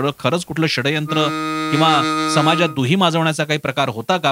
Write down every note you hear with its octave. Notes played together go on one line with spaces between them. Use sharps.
D#3 D#6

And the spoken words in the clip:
खरंच कुठलं षडयंत्र किंवा समाजात दुही माजवण्याचा काही प्रकार होता का?